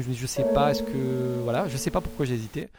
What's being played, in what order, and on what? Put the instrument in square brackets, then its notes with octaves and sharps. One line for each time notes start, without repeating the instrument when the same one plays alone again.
[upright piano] A3 A#3 C#5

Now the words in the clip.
Je me dis, je sais pas, est-ce que voilà, je sais pas pourquoi j'ai hésité.